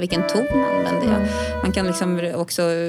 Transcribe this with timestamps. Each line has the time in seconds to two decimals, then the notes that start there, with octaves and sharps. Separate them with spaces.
0.11 D#3 E3 D4 E4 D5
0.50 D#3 C4 B4 D#5 B5
1.06 D#2 A3 B4 D#5
1.82 G3 E4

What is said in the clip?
Vilken ton använder jag? Mm. Man kan liksom också